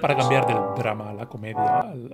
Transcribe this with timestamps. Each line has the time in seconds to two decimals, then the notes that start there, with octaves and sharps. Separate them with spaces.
0.07 G2 D3 G3 C#4 G4
1.52 C#3 E3 B3 D4 F#4